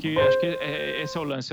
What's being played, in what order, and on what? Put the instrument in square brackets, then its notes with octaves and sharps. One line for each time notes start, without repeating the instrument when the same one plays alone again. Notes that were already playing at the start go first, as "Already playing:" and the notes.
[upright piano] C5